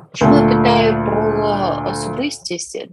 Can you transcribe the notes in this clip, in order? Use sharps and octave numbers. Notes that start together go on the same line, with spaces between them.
D2 A#2 A3